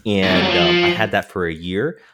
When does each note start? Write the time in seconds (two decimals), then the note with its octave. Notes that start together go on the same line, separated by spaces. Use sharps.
0.23 G#2
0.29 F2
0.36 G3
0.42 F#3
0.48 F3